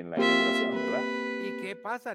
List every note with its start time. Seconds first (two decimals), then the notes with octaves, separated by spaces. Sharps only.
0.17 A#3 C4 F4 G4 E5
0.73 B4